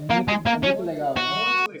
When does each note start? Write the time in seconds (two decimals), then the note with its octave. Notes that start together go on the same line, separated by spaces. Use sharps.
0.10 A#3
0.28 G#3
0.46 A#3
0.63 C#4
1.16 F#4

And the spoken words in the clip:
muito, é muito, legal, né? Muito legal.